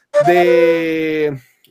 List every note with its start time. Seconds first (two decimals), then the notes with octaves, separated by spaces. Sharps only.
0.14 D5
0.24 F5
0.35 F5
0.45 B4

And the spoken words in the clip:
de,